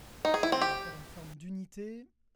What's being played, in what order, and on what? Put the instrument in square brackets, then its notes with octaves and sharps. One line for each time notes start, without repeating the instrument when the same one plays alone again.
[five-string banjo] D#4
G#4
E4
C4
G4